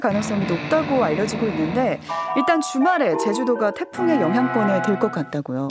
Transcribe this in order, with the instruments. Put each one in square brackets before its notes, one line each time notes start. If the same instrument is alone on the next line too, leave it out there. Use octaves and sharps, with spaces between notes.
[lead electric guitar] D#2 A2
D#2 D4
[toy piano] E5 G#5 B5 D6
F#5 B5 D6
E5 G#5
E4 G4 A#4 A5
A5 B5
C#5
[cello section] C3 F3 B3 [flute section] C5 G#5 [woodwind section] E5 F#5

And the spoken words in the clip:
가능성이 높다고 알려지고 있는데 일단 주말에 제주도가 태풍의 영향권에 들것 같다고요.